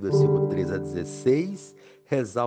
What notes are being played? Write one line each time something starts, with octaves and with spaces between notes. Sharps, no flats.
D3 G3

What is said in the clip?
versículo 13 a 16, rezar